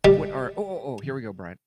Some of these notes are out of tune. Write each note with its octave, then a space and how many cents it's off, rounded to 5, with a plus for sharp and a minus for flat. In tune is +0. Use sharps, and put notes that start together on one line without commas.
G3 +5